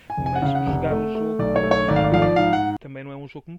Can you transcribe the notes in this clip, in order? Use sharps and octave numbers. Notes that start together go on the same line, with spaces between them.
G#5
F1
G#5
F#5
C#3 F5
F#5
F1
A3
A3
B1 D5
C#5
A3
C#5
G#1 D5
F5
D5
F3 F5
D5
G#2 F5
F#5